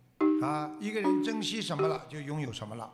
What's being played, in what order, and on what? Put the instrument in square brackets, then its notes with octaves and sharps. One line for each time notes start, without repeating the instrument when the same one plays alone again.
[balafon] D#4 G4
D4 F#4
G4